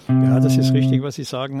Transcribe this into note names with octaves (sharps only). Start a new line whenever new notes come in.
C3